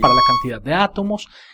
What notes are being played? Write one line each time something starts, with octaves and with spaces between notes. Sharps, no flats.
C#6